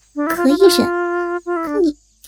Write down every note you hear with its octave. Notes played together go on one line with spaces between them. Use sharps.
D4
E4
F4
F4
F4
F4
E4
D4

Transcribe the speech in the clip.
可以忍。可你，